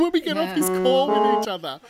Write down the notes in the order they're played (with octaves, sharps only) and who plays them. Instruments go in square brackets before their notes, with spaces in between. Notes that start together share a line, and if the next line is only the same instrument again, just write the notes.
[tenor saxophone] F#3
[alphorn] G#3 [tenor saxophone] A3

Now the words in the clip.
when we get Yeah. off this call with each other.